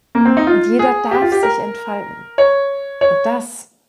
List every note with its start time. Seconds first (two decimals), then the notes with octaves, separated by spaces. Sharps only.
0.15 A#3
0.25 C4
0.37 D#4
0.47 F4
0.79 G#4
1.11 G4
1.22 F4
1.32 G4
1.43 A#4
2.38 C#5
3.01 C#5